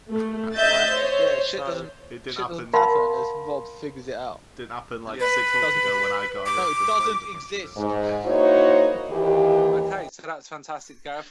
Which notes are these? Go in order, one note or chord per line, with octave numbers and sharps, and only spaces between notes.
A3
D#5 E5 G6 A6
C5 C#5
A#4 F5 F#5 A5 B5 C6
B4
D6
G#2
A#3 D#4 E4 F#4 C5 C#5
D#2 E3 G4